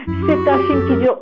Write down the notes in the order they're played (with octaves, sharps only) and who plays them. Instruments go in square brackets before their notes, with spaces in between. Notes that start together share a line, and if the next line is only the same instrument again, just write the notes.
[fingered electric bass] F#2 [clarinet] E4
[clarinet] G4
F#4
G4
[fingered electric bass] F#2 [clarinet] A4
[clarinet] A#4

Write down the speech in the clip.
C'est un film qui dure